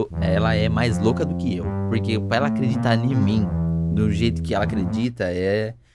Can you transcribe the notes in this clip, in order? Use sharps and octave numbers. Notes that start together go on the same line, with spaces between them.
E2
F2
G2
A2
C3
A#2
C3
G2
F2
E2
E2
A2
F2
A2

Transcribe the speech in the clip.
ela é mais louca do que eu, porque pra ela acreditar em mim, do jeito que ela acredita, é,